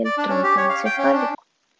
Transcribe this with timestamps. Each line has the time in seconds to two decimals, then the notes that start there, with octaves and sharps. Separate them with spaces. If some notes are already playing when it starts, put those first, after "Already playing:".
0.05 D5
0.18 D4
0.30 C#4
0.43 G4
0.57 C#5
0.69 F5
0.86 G5
0.98 C#4
1.12 D4